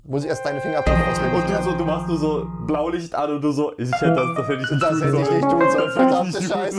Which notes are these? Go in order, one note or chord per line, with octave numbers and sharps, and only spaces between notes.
C5 G5
B1 D#3 F3 G#4 D#5
F5
E3
D6
D#5
F#6
E6
C#3
G#4
C#4
C5
F6
C4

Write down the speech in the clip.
Muss ich erst deine Fingerabdrücke auswendig Und du lernen. so, du machst nur so Blaulicht an und du so, ich hätte das, das hätte ich nicht das tun hätte sollen. ich nicht tun sollen. Das hätte ich Verdammte nicht tun Scheiße.